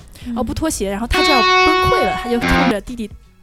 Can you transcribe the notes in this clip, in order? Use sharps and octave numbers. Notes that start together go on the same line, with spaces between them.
F#4
F2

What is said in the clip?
然后不脱鞋，然后她就要崩溃了，她就冲着弟弟